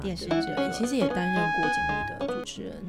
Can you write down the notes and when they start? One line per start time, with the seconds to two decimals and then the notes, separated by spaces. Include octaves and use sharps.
0.31 E3 E4 F#5
0.57 C#4
0.83 B3
1.01 C#4
1.10 B3 G#5
1.36 G#3
1.63 B3
1.89 G#3
2.21 C#4
2.28 B3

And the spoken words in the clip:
电视制作，其实也担任过节目的主持人。